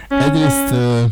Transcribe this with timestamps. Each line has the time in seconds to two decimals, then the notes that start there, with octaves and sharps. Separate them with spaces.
0.11 C#4
0.41 C#4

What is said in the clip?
Egyrészt,